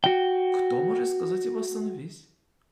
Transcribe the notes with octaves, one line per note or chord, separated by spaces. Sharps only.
F#4 G5